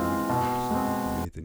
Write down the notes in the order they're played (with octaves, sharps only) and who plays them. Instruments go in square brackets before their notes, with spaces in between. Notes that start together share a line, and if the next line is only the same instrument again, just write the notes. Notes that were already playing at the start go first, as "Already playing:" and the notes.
Already playing: [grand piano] E3 G#3 C4 F4
B2
G#3 C4